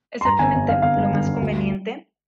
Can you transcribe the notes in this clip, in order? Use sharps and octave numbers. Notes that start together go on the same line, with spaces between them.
C6
G2 A#5
G1 G#5
G1
G1 F5
G1 F5
G2
D3
D3
D2